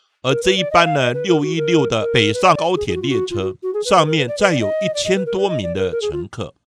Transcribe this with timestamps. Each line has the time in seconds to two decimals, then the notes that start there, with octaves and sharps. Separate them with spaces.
0.29 A#4
0.42 B4
0.57 D5
0.70 D#5
0.84 F5
0.99 D#5
1.13 B4
1.27 A#4
1.42 F#4
1.57 A#4
2.00 A#4
2.33 B4
2.43 D5
2.55 D5
2.76 G#4
2.87 G#4
2.94 F#4
3.01 F4
3.09 F#4
3.30 F4
3.41 F#4
3.62 F#4
3.73 G#4
3.85 B4
3.95 B4
4.06 A#4
4.17 B4
4.28 D5
4.39 B4
4.50 D5
4.60 D#5
4.94 D5
5.04 D#5
5.15 B4
5.26 A#4
5.37 B4
5.48 D#5
5.62 D5
5.76 A#4
5.91 A#4
6.01 G#4
6.12 F4